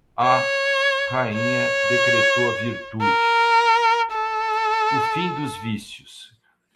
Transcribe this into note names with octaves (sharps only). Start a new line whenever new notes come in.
C#5
C#5
A#4
A4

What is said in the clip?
a rainha decretou a virtude. O fim dos vícios.